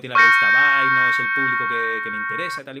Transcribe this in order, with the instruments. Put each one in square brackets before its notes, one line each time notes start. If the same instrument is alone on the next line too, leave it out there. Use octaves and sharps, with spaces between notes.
[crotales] C#6 F6 G6 A#6 C#7